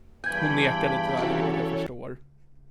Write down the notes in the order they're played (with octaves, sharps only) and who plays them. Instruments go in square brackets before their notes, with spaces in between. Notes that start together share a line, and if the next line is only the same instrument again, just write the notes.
[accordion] E2 G2 [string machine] G5 B5 [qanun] G#5 [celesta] G6 G#6
[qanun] E3 F#3 C#4 [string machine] A4 C#5